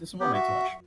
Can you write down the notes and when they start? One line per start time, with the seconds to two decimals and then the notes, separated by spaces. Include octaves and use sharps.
0.20 B3 G4
0.34 F#4 E5